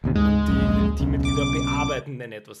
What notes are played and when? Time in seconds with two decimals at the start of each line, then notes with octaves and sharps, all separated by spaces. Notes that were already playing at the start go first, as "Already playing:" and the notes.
0.04 A1 D#2 C3
0.15 D2 G#2 G#3
0.48 A#1 F#2
0.99 B1 C#3
1.25 D6